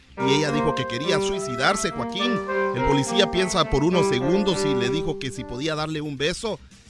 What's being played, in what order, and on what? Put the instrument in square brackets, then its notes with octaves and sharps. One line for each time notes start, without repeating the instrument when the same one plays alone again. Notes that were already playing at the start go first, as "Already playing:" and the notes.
[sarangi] G3 [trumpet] A#4
[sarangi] A#3 [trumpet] C5
[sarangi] G3
[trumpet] E5
[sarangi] A3
A#3
[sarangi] G3 [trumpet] D5
[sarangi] G3 [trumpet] C5
[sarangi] C4 [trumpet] A#4
[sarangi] A#3 [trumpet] G4
[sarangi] A3
A3
[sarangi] G3 [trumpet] E4
[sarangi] F3 [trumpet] D4
[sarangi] G3
[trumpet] D4